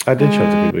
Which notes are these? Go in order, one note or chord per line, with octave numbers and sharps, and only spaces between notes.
G#3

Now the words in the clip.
I did show it to people.